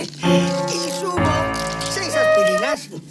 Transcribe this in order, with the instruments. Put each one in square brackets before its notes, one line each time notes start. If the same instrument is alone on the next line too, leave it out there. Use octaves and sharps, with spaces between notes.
[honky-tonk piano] F3 C#4
A1
[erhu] D#5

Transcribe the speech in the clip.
y subo seis aspirinas.